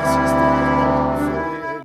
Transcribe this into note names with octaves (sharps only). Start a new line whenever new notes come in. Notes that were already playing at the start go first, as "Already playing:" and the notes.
Already playing: D2 C3 E3 G3 E4
C4
D4
E4
E4